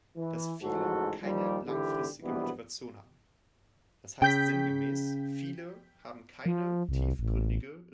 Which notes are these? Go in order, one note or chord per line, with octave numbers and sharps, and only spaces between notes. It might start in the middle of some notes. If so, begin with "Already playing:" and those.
E3
A1 G#2 C#3 F#4 A4
D#2 F3 G3
G#1 D3 E3 G4
A#1 B2 E3 G3 B3
C#3 G5 G6 B6
F3
C2
A1